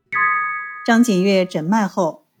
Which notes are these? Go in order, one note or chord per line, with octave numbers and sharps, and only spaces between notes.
C6 D#6 G#6 A6 B6 C#7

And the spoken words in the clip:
张景岳诊脉后，